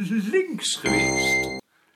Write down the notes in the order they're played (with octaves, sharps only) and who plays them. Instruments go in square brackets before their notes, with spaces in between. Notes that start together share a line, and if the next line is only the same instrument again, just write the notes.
[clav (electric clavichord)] C2 [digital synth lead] C7